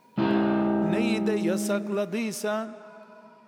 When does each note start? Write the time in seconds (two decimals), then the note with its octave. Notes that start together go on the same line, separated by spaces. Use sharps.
0.18 G#3 E4 G4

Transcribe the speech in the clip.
neyi de yasakladıysa